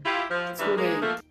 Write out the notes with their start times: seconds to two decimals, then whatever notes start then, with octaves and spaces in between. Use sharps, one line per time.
0.06 E4 F4 G4
0.31 F3
0.59 F#2 D#3 E3 G3 G#3 D4
0.77 G#3 A#3 G#4
1.02 F3 A3 A#3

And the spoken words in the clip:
At school they